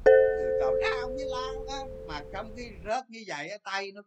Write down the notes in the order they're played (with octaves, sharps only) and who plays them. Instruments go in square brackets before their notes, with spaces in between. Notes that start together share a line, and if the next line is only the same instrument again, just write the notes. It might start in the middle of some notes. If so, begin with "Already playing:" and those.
[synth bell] A4 C5